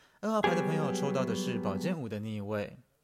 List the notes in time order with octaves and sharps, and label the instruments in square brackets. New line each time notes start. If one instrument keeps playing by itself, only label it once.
[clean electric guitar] F#3 G3 B3 G4 G#4